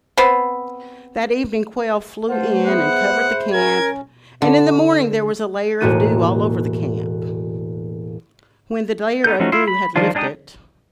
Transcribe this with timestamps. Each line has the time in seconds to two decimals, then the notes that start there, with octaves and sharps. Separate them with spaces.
0.17 B3 C4
2.29 A3 F4 B4 C5 F#5
2.67 B3 G#4 E5 F#5 B5
3.53 C#4 A#4 G#6
4.42 D3
5.81 E1 A2 A#3 F#4 G4 D#7
9.24 B3 D#4 A4 G6
9.40 F3 A3 C#4 D#4 F#4
9.52 E4 F4 E5 C6
9.68 B5
9.96 D#3 F3 G3 D4 F4
10.15 G#3 D4 D#4 G4 D#6